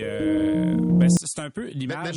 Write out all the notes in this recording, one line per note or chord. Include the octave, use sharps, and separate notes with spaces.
A#4
D#4
D#4
F3
A#3
F3